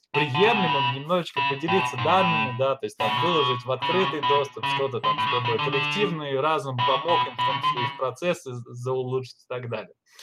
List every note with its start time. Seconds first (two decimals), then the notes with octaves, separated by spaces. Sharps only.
0.14 D3
0.34 D3
0.45 C#3
0.56 B2
0.67 C#3
1.37 C#3
1.68 A2
1.78 B2
1.98 G#2
2.08 F#2
2.18 A2
3.00 B2
3.09 C#3
3.18 B2
3.26 C#3
3.35 B2
3.82 C#3
3.91 B2
4.00 C#3
4.23 B2
4.63 C#3
5.04 D3
5.18 A2
5.27 C#3
5.31 B2
5.45 C#3
5.59 D3
5.73 D3
6.79 B2
6.88 C#3
7.08 B2
7.39 B2
7.50 C#3
7.63 D3
7.77 C#3